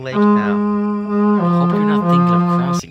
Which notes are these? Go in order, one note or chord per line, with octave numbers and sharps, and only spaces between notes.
G#3
G#3
G#3
F3
G#3
F3